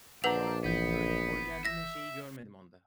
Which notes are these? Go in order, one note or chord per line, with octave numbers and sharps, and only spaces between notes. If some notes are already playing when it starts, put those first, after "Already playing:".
A#1 D4 B4 F#5 A#5 G6 C7 F7
G1 E3 B3 G6
E5 A#6 B6